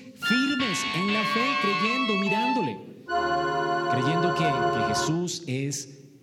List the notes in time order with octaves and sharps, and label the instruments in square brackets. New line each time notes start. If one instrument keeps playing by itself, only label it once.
[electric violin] F6 A6
[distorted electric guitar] A3 F#4 [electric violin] C#6
[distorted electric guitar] D3
E5
[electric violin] A5
[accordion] D#2 C#3 F4 F#6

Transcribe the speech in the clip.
firmes en la fe, creyendo, mirándole, creyendo que, que Jesús es